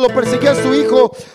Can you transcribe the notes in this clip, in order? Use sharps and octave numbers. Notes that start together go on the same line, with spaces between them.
A3
E3
E3
A3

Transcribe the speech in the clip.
lo perseguía a su hijo,